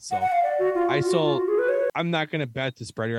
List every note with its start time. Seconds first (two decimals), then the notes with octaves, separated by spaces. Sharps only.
0.11 F#5
0.21 F#5
0.32 F5
0.43 D5
0.59 F#4
0.75 F4
1.06 F#4
1.22 F4
1.37 F#4
1.48 G#4
1.58 B4
1.69 C#5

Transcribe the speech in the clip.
So I still I'm not going to bet the spread here.